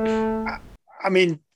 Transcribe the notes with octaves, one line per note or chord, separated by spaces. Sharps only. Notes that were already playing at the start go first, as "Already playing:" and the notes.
Already playing: A3